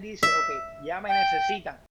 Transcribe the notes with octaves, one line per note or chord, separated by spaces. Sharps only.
E5
G5